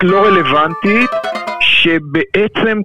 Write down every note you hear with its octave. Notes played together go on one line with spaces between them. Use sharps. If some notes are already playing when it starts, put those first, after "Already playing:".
D5
G4
G4
A4
D5
D5
C5 D#5
E5
C5
E5 F#5
F4 D#5 F5
B4 D#5 F5